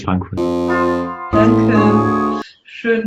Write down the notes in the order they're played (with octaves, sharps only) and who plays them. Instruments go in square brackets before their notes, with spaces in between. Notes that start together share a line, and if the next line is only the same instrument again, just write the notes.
[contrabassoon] F2
[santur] B3 F4 C5
[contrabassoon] A1 [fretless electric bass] A2 [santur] D#6
[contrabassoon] D2 [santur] G#4 C#5 G#5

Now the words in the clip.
Frankfurt. Danke. Schön